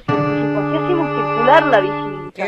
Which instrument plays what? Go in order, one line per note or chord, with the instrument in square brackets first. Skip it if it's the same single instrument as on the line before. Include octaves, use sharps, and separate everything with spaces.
[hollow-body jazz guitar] D3 [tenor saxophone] D4 [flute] G#4